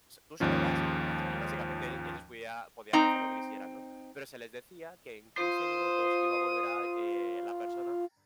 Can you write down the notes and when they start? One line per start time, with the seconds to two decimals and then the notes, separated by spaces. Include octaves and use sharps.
0.40 D#2 G#2 F3 C#4
2.93 C4 D#4 A#5
5.37 F4 C5 D#6